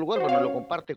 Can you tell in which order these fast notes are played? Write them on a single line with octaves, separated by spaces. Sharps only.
C5 F#4 C#4 F5 C#5